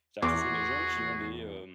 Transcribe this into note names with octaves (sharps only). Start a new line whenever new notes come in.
E2 F#4 G#4 C6 D6